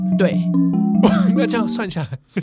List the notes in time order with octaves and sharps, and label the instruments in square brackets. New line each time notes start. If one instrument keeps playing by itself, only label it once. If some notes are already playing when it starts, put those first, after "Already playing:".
Already playing: [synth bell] F#3
F3
F3
C#4
G#3
F#3
F#3
D#4
A#3